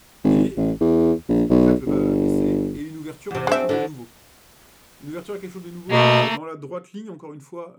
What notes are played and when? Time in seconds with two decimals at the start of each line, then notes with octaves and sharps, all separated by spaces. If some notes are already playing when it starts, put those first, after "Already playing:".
0.24 G#1
0.57 A1
0.81 E2
1.29 A#1
1.50 B1
1.86 G1
3.31 E2 C3
3.47 G#3 C4 D4 F#4 E5
3.69 D3 E4 F#4
5.90 B2 A3 A#3